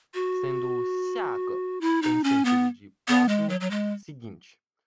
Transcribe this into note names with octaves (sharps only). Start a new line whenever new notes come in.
F#4
E4
D#4
C#4
B3
B3
G#3
F#3
F#3
G#3